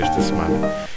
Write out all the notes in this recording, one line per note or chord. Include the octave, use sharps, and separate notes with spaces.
D#2 G5
D#3 G3 A#3
D#2
D#3 G3 A#3
D#5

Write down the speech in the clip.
esta semana